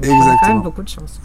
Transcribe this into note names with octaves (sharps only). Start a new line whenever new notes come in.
A5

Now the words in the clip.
Donc, On a quand Exactement. même beaucoup de chance.